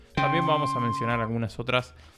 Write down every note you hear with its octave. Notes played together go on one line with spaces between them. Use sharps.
C#3 G5 C6